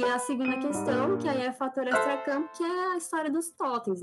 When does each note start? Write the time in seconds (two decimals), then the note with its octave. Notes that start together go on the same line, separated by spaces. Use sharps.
0.03 B4
0.45 C4 D#7
0.70 G#2 G3
0.86 G2 A#2 A#3
1.91 A4 C5 E5 F6 F#6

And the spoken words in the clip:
e, a segunda questão, que aí é fator extracampo, que é a história dos totens,